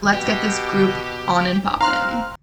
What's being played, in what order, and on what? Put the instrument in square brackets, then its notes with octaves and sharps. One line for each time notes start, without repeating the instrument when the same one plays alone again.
[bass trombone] B2 [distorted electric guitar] G4
[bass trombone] C4 [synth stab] F5 F6 F#6 [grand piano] A#5 C6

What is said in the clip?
let's get this group on and poppin'